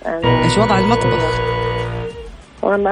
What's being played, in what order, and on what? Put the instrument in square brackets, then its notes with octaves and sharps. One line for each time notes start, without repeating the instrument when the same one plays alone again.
[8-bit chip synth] A#1 [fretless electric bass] B2 [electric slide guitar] A#4 [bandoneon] B4 C#6 F#6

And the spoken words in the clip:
آمين. إيش وضع المطبخ؟ أيوة. والله